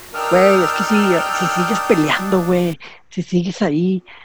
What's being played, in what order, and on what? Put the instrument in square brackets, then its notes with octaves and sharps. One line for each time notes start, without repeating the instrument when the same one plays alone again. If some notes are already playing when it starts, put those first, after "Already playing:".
[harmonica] D4 D#4 [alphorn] A#4 [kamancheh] G5 E6 [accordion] F6